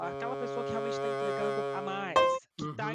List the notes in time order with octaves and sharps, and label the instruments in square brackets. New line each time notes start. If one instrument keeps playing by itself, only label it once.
[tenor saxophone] C#3
[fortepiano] C5